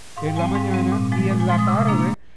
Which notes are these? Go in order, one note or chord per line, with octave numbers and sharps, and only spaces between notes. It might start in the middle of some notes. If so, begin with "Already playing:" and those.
G#2 F5
G5
G3 C4 G#5
G5
G#2 F5
G3 C4
A#2
F3 G#3
A#2
G#5
F3 G#3 C6
D#6
C3 D6
F3 A#3 D4